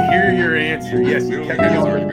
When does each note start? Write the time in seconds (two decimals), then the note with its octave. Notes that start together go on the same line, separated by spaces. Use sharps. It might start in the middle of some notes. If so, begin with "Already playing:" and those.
Already playing: F2 C3 F3 G#3 F#5
0.08 F5
0.26 B2 F#3
0.92 B2 F#3
1.58 G2 D3 F3 G#3 E5
1.80 D5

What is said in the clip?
hear your answer, you yes, you kept me on the